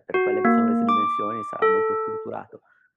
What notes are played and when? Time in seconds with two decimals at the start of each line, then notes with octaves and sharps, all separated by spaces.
0.14 F#4
0.45 A#3
0.89 D6
1.62 A4